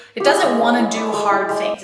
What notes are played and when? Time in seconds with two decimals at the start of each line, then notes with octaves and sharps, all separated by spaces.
0.20 G4
0.26 E4 G#4
0.43 G#3
0.61 C#4
0.79 E4
0.96 E4 D5
1.14 G#3
1.31 E4
1.49 G#3